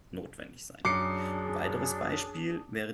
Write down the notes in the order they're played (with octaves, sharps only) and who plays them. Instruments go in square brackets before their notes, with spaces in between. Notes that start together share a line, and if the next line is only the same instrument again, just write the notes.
[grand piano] F#2 C7 C#7 [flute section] D4 G#4 [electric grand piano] D6